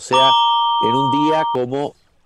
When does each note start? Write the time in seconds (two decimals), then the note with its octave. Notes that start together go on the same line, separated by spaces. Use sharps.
0.13 A#5 D6 G7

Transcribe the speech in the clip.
sea, en un día como